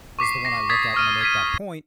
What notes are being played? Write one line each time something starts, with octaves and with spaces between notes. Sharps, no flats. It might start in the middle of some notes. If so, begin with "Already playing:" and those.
C#6 D6 B6 C7
A#6 C7
D6 D#6 G#6 A6 B6
C#6 F6 D#7
G#6 B6 D#7